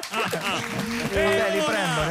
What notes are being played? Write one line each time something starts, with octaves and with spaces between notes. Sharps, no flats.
A#3
G3
D#4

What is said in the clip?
Vabbè, li prendono.